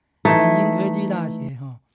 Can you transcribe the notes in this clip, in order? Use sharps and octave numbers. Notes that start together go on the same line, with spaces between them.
E3 A3 D#4